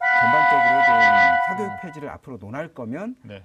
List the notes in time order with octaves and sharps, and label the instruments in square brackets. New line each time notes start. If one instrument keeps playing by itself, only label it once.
[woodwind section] F5 F#5 B5